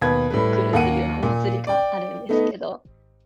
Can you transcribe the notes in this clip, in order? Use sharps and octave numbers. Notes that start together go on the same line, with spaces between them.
D#2 B2 B4 G#6
A2 G3 B4
D#2 A#3 A#4 F#5 D#7
A#2
D5 G5
A3 B3 D#4